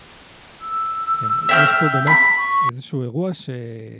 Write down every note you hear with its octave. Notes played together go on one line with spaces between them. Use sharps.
E6
E5 G5 F6
B5
C#6